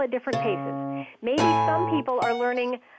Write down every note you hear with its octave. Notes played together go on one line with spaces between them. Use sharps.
C#3
A2 E4 G#5
F#5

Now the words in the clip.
at different paces. Maybe some people are learning